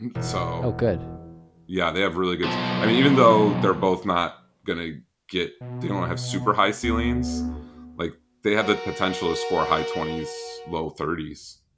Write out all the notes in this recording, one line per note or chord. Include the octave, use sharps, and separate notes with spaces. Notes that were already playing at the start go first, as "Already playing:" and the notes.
E1
B1 F3
B2
D2 B3
F#4 A#4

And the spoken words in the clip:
So Oh, good. yeah, they have really good. I mean, even though they're both not gonna get, they don't have super high ceilings. Like they have the potential to score high twenties, low thirties